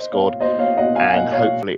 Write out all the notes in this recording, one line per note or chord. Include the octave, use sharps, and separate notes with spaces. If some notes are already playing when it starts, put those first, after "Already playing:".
Already playing: C5 D#5
C#5 F5
C5 D#5
C#5 F5
D#5 F#5
F5 G#5
D#5 F#5
C#5 F5